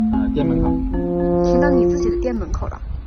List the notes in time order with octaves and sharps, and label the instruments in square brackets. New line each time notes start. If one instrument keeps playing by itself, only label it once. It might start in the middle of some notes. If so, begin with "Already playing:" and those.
Already playing: [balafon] A3
C4
[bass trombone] E3 [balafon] C4
[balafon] C4
[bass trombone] F3 [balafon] C#4
[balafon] C#4
C5
F4
F4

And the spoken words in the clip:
呃，店门口。停到你自己的店门口了。